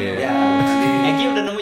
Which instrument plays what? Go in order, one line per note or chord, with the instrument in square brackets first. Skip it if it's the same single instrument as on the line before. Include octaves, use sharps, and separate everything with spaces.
[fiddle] C#4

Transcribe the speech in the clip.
Iya. Ya, jadi Eki udah nemu